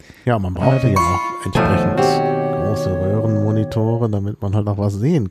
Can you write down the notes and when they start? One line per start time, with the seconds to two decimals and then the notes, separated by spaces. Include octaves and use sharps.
0.60 C#4 D#5
0.96 F4 B5 C#6 C#7
1.55 B2 D#3 F3 A3 C5 C#5 G#5
1.98 C4 F#4 G4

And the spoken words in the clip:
Ja, man brauchte ja Allerdings- auch entsprechend große Röhrenmonitore, damit man halt auch was sehen